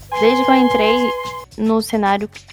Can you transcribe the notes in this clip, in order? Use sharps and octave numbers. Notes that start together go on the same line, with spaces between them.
B4 G#5 C6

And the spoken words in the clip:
Desde que eu entrei no cenário